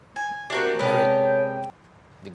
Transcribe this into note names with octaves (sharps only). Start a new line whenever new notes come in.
G#5
A3 A#3 C4 D4 F#4 G4 A#4
C3 G#3 B3 C#4 D4 A#4 G5 A5